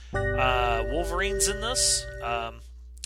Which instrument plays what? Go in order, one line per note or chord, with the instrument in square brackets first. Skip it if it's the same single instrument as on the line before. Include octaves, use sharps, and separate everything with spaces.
[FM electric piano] G1 B2 G4 D5 F#6 A#6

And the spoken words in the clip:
Uh, Wolverine's in this, um,